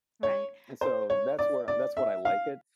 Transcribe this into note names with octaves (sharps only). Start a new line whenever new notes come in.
C#5
C5
C#5
D5
D5
E5
F5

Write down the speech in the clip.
Right. And so that's where that's what I like it.